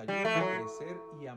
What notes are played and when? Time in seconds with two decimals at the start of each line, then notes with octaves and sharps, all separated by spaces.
0.08 G3
0.25 A3
0.35 E3
0.40 F#3